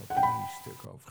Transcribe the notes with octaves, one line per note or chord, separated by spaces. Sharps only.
F#5
G5
B5